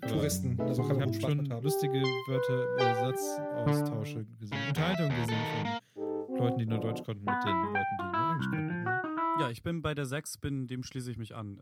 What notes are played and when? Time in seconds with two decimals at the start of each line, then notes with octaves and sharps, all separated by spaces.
0.02 C4 G4 D5 E6 G6 B6
0.15 F2 D#4 D5
0.32 F#2
0.58 A3 C4 D#4 G#4 B4 E5
0.78 A#2 D3 F#4 G#4 C6
1.02 G#2 E4
1.63 G4
2.04 C6
2.31 B4
2.78 G4 G5
3.20 D4
3.66 D3
4.52 C#3 C#4
4.76 E2
4.94 E5
5.10 D#2
5.29 D#3 A4
5.65 A#3
5.97 G#2 D#4 G4 A4
6.28 C4 F#4
6.68 E2 B2 D3 F3
7.28 B3
7.47 E4
7.63 G#3
7.75 G5
7.99 F4
8.14 E4
8.39 C2
8.53 D#3
8.70 F3
8.86 F#4
9.04 D#4
9.18 E4